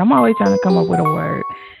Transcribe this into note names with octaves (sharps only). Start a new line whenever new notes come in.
C6
B4
G4
F#5
C#6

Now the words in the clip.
I'm always trying to come up with a word,